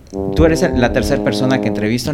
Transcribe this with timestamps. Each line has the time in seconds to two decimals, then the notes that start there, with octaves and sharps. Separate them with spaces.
0.13 G2
0.50 C3
0.88 G#2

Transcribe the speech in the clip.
tú eres la tercera persona que entrevisto.